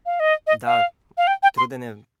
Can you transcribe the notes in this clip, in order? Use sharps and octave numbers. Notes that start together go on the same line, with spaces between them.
F5
D#5
D#5
F5
F5
G5
G5
C6